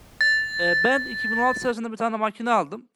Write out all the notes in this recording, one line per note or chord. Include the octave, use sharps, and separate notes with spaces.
A6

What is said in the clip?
Ee, ben 2016 senesinde bir tane makine aldım.